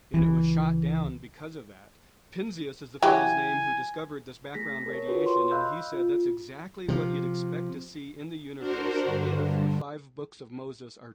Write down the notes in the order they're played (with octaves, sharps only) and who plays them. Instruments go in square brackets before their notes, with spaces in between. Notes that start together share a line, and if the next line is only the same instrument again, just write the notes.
[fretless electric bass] C#2 E3
[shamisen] E3 F#3 G4 [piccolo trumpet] G#5
[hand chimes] A3 G#4 A#6 B6
A4 A#4 C#5
F4 F#4 G#4 A4 B4 C#5
C6
D#5 F5 B5 E6 F#6 G6
F4
[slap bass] C3 F3
[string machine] D4 F#4 A#4 C5
G2 D3